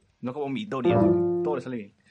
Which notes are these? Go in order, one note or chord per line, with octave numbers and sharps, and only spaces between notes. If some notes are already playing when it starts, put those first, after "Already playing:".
F3
A#2
G2
E3
F3